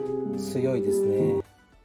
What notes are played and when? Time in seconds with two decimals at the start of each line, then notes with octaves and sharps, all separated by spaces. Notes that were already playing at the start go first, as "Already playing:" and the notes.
Already playing: C3 G#4
0.25 G2
0.56 G3
0.87 G3
1.19 D#3